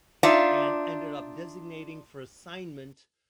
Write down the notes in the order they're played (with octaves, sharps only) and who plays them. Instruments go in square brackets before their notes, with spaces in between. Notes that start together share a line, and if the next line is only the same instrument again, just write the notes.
[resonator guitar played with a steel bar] D4 D#4 F4 E5 F5